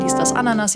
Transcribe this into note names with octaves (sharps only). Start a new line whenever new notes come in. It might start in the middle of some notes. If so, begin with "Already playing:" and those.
Already playing: D2 D3 G3 C4